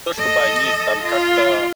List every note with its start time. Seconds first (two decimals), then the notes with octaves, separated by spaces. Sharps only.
0.15 A4 D#5
1.04 F4